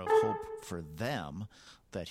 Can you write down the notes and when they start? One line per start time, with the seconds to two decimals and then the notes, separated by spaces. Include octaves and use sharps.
0.06 G#4 A4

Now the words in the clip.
of hope for them that